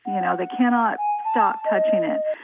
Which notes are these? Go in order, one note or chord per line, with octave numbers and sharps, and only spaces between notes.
F#5
G#5
A5
D#5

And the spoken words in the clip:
You know, they cannot stop touching it.